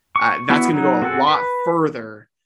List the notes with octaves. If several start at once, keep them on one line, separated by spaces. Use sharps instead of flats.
C#6
B3 E4 F#4
F#3 D#4
C4 F#4 G#4 A4 F#5
B4